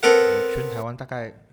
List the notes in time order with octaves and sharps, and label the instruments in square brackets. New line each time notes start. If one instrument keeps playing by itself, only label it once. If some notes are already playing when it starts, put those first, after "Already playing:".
[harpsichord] B3 C4 A4 A#4 F#5